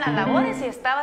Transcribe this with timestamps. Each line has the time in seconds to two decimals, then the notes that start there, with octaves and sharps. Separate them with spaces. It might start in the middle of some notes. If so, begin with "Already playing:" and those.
0.06 D3
0.16 A3
0.26 C4